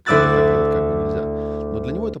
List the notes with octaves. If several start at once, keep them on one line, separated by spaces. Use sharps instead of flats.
D2 E4 D5 E6 F#6 A6